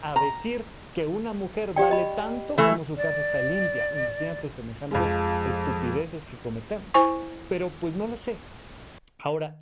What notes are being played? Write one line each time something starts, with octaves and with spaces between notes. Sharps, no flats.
A#5
G4 D5 G5
D#5 B5
E3 A3 E4
D5
F2 F3 G#3
E4 C5 G#5 C#6